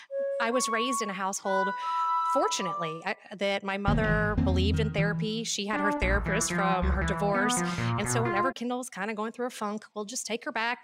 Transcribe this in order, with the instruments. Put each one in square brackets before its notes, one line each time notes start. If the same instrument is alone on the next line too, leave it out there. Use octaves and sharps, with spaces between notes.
[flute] C#5
C#6
[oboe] B4 [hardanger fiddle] B5
[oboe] E6
D5
[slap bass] F1 D#3 A#3
G#1 E3
E2 D#3 A#3 C4
D#3
E3
[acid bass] D4
A#1
E3
F3
C#2
E3
B3
F3
A#2
B2
F4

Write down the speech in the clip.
I was raised in a household fortunately I, that my mother believed in therapy she had her therapist from her divorce and so whenever kendall's kind of going through a funk we'll just take her back